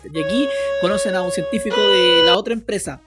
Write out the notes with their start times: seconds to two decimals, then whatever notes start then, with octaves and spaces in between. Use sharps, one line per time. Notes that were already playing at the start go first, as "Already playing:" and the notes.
0.17 C#5
1.70 B4